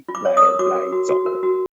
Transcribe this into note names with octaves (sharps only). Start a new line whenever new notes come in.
F4
D6
C#5
D#6
A#4
F#4 D6
A#4
F#4
F#4
A#4
F#4